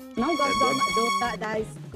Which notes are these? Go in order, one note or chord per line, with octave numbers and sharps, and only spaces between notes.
C#6